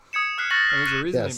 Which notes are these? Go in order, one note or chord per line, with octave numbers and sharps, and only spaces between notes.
D#6 G#6 C#7 E7
D#6 F6 F#6 B6 C7
C#6 F6 A6 A#6 C#7 F#7
F6
F#6 D#7 E7